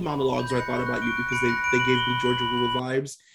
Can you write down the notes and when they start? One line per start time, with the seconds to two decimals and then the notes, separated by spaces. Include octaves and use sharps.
0.08 B5
0.24 B5
0.39 B5 G6
0.50 A#6
0.55 F#6 C#7
0.70 C#6
0.86 F#6
1.02 C#6 D7
1.17 F#6
1.29 D7
1.33 B5 C#7
1.49 F#6 A#6
1.64 B5 D7
1.79 B5 F#7
1.95 B5 G7
2.11 B5
2.26 B5 F#7
2.41 B5
2.57 B5 F#7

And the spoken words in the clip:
monologues where I thought about you because they they gave me Georgia Rule vibes.